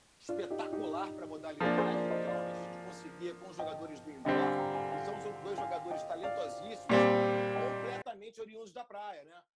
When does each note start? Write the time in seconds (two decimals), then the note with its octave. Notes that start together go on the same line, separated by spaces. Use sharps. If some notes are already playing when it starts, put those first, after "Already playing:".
0.29 D4 F4
0.50 D#4 G4
0.73 D#4 G4
1.61 F3 A#3 D4 F4 G#4
1.78 G#4 C5
1.94 A#4 D5
2.10 C5 D#5
2.27 D5 F5
3.59 D#5 G5
4.25 D3 G3 C4 D#5 G5
4.42 F5 G#5
4.58 G5 A#5
4.75 F5 G#5
4.92 F5 G#5
5.58 F5 G#5
5.91 D#5 G5
6.23 D5 F5
6.89 A#2 G3 C4 D5 F5
7.56 D#5 G5